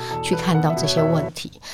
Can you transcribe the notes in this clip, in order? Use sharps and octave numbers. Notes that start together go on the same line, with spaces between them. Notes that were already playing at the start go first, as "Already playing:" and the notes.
Already playing: B2 A4
E2 A4
E2 B4
B3 F#5
E5
B2
C#5
E2 E5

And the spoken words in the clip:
去看到这些问题。